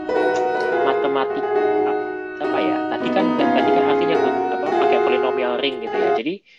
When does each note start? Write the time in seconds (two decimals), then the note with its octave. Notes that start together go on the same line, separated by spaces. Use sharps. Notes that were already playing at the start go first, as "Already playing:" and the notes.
Already playing: D#4 F#4
0.09 B4
0.15 F#4 A#4
0.55 B4
0.64 A#4
0.72 F4 G#4
1.30 F#4
1.43 G#4
1.54 D#4 F#4
2.44 D#4 F#4
3.00 B3 D#4
3.19 B3 D#4
3.39 C#4 F4
3.58 F4 G#4
4.14 F#4 A#4
4.66 F#4
4.72 F4 G#4
5.87 G#4
5.94 F#4
6.01 F4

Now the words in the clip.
matematik apa ya tadi kan ya tadi kan artinya but apa pakai polinomial ring gitu ya jadi